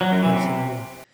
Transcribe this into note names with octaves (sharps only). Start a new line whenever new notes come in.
F#3
F#2
E3
C3